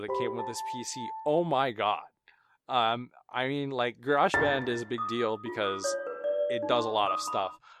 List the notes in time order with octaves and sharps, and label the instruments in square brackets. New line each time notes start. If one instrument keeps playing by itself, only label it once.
[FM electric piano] G4 C5 B5
A5
[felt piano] A6
[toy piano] D#6
F4
D#6
C#5
B4
D5
D#4
C6
D#6
B5